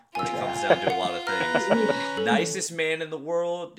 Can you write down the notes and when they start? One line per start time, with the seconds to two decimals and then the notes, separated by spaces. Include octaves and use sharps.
0.15 F4 G#5 E6
0.90 F#5
1.27 B4 A#5 F6
1.72 C#4
2.17 A4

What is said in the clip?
when it Yeah. comes down to a lot of things. Nicest man in the world.